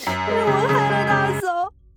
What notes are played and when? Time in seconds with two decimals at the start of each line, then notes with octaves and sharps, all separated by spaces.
0.07 F#2
0.27 G#3
0.47 C#3
0.69 C#3
0.90 G#3
1.10 C#3